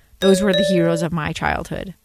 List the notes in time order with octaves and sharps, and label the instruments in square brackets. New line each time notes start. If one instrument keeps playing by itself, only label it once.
[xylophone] C#5
D5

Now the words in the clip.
those were the heroes of my childhood.